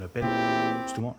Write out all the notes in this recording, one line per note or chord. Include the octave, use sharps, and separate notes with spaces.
A1 E2 A#2 C4 E4 G4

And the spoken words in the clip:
appelle justement